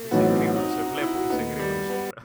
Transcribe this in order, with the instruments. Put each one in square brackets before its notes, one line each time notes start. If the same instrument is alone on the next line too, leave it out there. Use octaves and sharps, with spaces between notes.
[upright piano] A1 A2 F#3 B3 D#4 [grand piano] F#4
[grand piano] C4
C4
D#4
F#4
D#4
E4
F#4
[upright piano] D#2 D#3 A3 D#4 [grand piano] B3
[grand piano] G3
B3